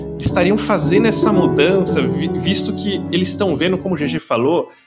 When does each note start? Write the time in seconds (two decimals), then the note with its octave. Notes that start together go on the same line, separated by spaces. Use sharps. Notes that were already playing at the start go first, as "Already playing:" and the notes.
Already playing: C#2 C#3 E3 C#4
0.29 D2 D3
0.81 D2 C#3 E3 C#4
0.96 E4
1.08 D4
1.22 E4
1.35 D2 C#3 E3 F#4
1.53 G4
1.70 A4
1.88 F#2 E3 A4
2.01 G4
2.27 F#4
2.41 F#2 D3
2.93 G2 E3 C#4
3.47 D2 D3
4.00 E3 B3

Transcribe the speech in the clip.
eles estariam fazendo essa mudança, vi visto que eles estão vendo, como o GG falou,